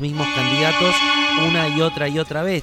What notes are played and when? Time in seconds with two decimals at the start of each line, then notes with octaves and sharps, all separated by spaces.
0.16 D4 G#5 C#6 F#6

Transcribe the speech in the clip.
mismos candidatos una y otra y otra vez.